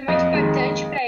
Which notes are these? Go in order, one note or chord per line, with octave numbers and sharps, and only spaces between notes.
F2 D#5
D#3 G#3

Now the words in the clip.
muito importante para